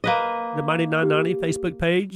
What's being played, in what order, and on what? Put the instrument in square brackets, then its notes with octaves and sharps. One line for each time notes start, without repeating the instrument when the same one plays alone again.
[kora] A#3 B4 D#5
[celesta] G4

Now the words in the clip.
The Mighty 990 Facebook page.